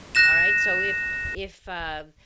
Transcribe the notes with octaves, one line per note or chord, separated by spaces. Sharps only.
F#6 A#6 E7